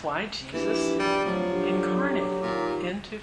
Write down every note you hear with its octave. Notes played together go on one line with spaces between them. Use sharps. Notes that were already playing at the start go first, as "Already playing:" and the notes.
A#1 E3 G4
G3
D1 F3 F#3
D3 G4
F#3
D#2 A#2